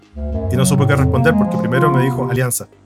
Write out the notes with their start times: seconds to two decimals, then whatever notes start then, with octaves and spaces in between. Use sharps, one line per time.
0.15 D2
0.32 F#2
0.51 F#3
0.75 A2
0.91 F2
1.13 A#3
1.30 G#3
1.45 F3
1.72 F4
1.91 B3
2.10 C3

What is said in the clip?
Y no supe qué responder porque primero me dijo alianza,